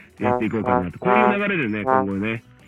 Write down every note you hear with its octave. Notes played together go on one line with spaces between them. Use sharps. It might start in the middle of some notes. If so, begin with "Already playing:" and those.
B2
B2
B2
C3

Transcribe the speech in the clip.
やっていこうかなと。こういう流れでね、今後ね、